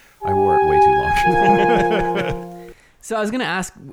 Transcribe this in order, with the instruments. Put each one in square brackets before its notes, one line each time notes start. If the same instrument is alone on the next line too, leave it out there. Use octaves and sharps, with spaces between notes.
[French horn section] G4 [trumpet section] G#5
[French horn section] F3 F4 A#4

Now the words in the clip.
I wore it way too long. So I was going to ask,